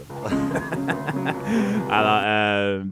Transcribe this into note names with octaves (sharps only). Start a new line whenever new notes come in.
C#2
C#3 F3 G#3 C#4
D2
C#3 F#3
D2
C#3 F#3
C#2
B2 G3 C4
C#2
B2 G3 C4